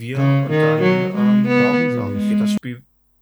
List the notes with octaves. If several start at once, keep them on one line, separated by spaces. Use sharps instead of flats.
C#3
D#3
F#3
G#3
B3
G#3